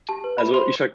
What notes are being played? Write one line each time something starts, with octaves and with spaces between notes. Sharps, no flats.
G4 A5
B4
E5 B5
C5 C6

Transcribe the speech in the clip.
Also Ishak